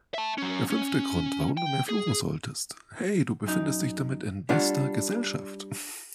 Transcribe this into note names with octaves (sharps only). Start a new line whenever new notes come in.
E5 A5
F#3 C#4
C#4
G5
G#4
F#2 D#4
G3 D4 F4 F#5